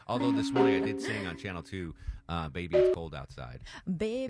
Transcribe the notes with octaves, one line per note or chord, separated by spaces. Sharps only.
C#4
C#4 G4 G#4 C5 F#5
F#4 D5 D#5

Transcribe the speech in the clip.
Although this morning I did sing on Channel Two, uh, "Baby It's Cold Outside." there.